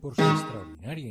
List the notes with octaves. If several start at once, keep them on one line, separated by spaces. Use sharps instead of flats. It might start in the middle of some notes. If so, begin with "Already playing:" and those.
D#3 G#3